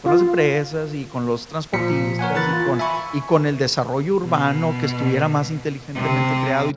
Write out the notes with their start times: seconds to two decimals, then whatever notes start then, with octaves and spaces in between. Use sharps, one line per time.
0.06 F4
1.74 A#2 F3 B6 C#7
2.19 A#4 C#5 F#5 G#5
2.35 E3 B4 B5 F#6 A6
2.53 F4
2.79 E5 G#5 B5 C#6
4.25 B2
5.95 C3